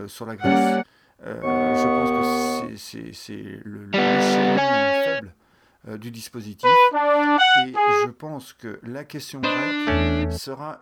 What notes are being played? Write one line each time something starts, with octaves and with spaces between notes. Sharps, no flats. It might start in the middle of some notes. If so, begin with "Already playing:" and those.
G3 A#3 C#4 D5 F#5
D#2 B3 C#6
G3 B3
C#5 G#5
B4
D4
F#5
G#4
D4 B4 C5 D#5
E2 A3 C#4